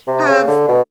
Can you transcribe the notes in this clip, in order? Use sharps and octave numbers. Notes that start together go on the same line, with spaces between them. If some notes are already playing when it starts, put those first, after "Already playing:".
C3
C#3
D3
B2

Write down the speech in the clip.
have